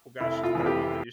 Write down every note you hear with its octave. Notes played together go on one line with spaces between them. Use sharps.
F1 E4
F4
F2 E3
G4